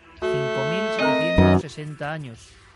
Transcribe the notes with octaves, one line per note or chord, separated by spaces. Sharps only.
A3 F#4
C4 A#4 D#5 A#5
F#2 D#3 D#4 F#4